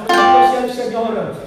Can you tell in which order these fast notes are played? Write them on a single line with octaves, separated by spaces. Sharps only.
F4 G5 D5